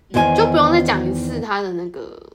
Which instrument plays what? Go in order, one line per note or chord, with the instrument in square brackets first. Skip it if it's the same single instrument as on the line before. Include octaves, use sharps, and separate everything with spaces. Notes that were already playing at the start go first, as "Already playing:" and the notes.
[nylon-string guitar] E2 D#3 C5 D5 G#5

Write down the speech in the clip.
嗯，就不用再讲一次他的那个，